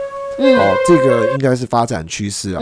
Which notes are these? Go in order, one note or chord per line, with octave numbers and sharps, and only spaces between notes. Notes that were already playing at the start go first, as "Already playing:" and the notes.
Already playing: C#5
C5
B4
C5
C#5